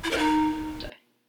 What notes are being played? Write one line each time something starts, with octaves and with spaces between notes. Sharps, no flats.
E4
A#4
D#4